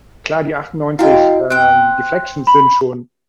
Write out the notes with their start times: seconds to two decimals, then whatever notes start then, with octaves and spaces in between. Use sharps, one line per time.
0.99 E4 F#4 D#5 F5 G5
1.50 C4 G5 F#6
2.47 B5